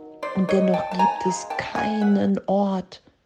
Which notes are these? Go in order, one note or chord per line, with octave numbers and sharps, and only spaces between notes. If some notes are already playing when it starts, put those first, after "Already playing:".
Already playing: D#3 F#3
C5 D5
C#5 D#5
G5 A5
A5
G#5 A#5
C#3 F3 G#3
G5 A5
F#5 G#5
E5 F#5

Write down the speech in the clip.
Und dennoch gibt es keinen Ort,